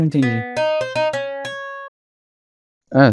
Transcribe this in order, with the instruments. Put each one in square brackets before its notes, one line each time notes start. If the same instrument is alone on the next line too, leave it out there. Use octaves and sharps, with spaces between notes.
[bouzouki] B3
D#4
C5
D#4
C#4
C#5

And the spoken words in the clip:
não entendi. Ah,